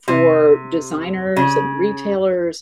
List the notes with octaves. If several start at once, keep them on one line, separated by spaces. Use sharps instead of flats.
C3
C#3